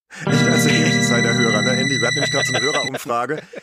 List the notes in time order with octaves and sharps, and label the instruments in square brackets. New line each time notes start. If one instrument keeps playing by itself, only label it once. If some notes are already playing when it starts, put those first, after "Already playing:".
[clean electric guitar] D#2 B2 [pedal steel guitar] G3 A#3 [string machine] B6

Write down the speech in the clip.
Echt als der Games Insider Hörer, ne? Andy, wir hatten nämlich gerade so eine Hörerumfrage.